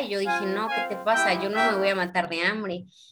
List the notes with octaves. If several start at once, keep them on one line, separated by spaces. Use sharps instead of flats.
C4 F4 F5 G#5
C4 F4 F5 G#5
G#3 E4 G4 E5 G5
A#3 C#4 E4 G4 E5 G5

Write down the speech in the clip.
y yo dije, no, ¿qué te pasa? Yo no me voy a matar de hambre.